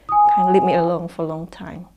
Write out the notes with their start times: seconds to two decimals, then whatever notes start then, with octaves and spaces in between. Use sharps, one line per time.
0.09 G#5 D#6